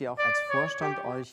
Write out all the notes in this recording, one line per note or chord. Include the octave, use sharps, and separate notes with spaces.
D5
C#5
G4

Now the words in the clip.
ihr auch als Vorstand euch